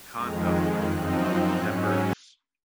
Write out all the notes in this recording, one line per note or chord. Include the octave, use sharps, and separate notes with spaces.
F2 D#3 G#3 A#5
F#6
F#2 F3 C4 D#4 F#6
F#6
G#2 F#3 C#4 F#6